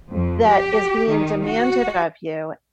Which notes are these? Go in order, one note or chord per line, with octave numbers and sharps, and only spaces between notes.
F2
G4
D#3
F#4